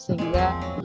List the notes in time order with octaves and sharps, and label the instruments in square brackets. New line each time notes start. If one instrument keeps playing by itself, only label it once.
[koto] A#2 G#3
[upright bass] E2 [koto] F3 C4
[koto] F#3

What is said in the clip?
Sehingga